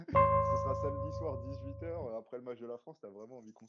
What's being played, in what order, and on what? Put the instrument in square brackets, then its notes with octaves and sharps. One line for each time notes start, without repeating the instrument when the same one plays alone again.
[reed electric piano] D#2 G#2 C#5 C6